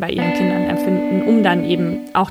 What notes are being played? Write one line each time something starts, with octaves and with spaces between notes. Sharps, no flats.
B3 D4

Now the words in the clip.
bei ihren Kindern empfinden, um dann eben auch